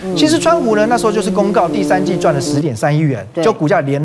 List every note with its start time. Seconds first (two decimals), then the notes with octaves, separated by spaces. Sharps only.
0.12 D3
0.32 F3
0.51 F3
0.70 D3
0.90 F3
1.16 F#3
1.42 F3
1.68 D3
2.06 F3
2.46 D3